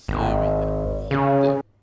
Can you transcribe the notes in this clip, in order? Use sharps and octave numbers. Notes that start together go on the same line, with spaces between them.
G#1
C#3